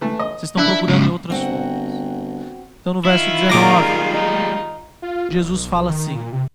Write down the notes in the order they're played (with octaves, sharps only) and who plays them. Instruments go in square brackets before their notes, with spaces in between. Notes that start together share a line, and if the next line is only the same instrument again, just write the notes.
[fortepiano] E3 A3
D#5
[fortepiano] D4 E5 F#6 [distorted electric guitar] E4
[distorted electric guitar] G#2 C#3
[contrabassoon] G1 [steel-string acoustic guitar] C4 F#4 F#5
[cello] D#3 F4 [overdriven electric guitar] E4
[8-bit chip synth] A#2 D6 A#6 [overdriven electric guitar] G3 G#3 [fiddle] A#4
[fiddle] D#4
[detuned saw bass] F4
G1
B1
D#3
A#2
C3